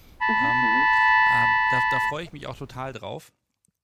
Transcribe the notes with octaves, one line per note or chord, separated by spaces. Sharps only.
A5 B5